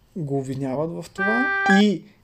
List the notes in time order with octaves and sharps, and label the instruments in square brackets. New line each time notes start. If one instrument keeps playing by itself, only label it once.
[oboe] G4
[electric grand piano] G5 G#6